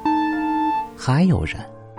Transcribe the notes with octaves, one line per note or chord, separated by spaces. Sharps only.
D#4 A5